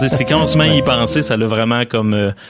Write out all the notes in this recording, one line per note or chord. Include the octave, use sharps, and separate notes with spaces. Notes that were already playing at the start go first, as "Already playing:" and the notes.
Already playing: C2 B2 G3 D#4 E5 F#5
C5
D#2 D#3 A3 C4 D#5
C5
D#5
C5
E3 A3 E4